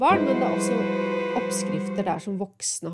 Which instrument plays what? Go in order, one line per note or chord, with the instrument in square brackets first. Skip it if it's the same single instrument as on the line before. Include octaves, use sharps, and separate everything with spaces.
[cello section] F3 F#4 C5 [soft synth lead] G3 [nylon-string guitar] G#3 E4 [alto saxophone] B4